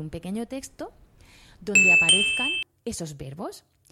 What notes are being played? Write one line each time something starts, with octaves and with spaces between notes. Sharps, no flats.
E7
G7